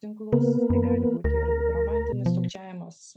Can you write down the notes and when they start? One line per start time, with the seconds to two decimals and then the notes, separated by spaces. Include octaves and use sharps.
0.33 C#3 A#3 B3
0.70 F#2
1.24 D2 A#4
2.13 B2
2.26 F3